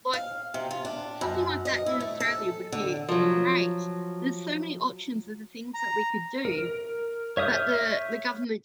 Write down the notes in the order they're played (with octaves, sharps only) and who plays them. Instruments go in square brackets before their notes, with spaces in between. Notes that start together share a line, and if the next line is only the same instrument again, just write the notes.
[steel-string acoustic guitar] F5
C3
F4
D4
F#2
D#5
E4
A3
A4
D3
F3 F#3
[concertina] A#5
[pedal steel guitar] A#4
C#5 E5 D#6 F6 G6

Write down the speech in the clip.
like something like that in Australia would be great. There's so many options of the things that we could do, but the the government